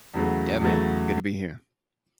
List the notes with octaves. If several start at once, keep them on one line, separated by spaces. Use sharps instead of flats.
E2 C#3 F#3 A3
E2 C#3 F#3 A3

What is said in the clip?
Yeah, man. Good to be here.